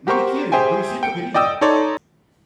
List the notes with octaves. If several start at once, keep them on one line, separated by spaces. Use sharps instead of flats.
F#4 G4 A#4 C5 C#6
G4 G#4 C5 E5 G5 G#5
G5 C#7 D7
D5 D#5 G5 D#6 E6
D#4 A4 C#5 D5 C6